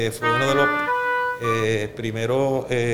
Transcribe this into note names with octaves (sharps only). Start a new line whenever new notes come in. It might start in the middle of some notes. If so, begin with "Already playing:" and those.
D#4
D4
B4
D6